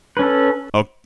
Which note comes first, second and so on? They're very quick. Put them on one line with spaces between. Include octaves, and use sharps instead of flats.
B4 C#4 A4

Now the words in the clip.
O-